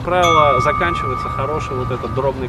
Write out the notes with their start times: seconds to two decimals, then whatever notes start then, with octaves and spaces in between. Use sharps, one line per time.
0.23 D6 D#6 C#7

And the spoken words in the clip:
правило, заканчивается хороший вот этот дробный